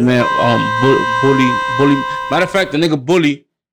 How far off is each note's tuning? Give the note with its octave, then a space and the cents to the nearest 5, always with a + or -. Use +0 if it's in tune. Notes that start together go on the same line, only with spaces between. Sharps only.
C5 +0 B5 -15